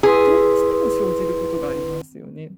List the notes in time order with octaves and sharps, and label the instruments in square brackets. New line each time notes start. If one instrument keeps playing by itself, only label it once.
[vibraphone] E4 B4 C6 [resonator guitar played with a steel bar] G#4